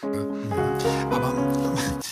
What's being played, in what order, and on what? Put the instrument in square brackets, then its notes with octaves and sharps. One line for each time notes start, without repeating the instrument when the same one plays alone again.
[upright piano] G#3 C#4
G#3
G#4
C#2 F#4
C#2 A#4
B3 B4
C#3 C#4
B3